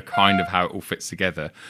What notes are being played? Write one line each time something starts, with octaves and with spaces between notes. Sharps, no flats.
F5